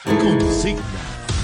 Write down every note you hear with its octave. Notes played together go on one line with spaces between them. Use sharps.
G#2 E3 G#3 A3